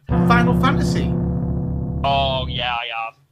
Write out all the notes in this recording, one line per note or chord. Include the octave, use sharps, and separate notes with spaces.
D1 C#2 B2 F3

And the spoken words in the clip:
Final Fantasy? Oh yeah, I have.